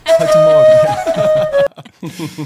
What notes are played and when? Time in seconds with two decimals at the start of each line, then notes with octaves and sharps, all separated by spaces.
0.08 E5
0.20 E5
0.26 D#5
0.86 G#5
0.96 F#5
1.05 E5
1.15 D#5
1.51 C#5